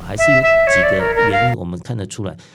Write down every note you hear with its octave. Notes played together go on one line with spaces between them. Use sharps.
E5
E5
C#5
D5
A#4
A#4
F5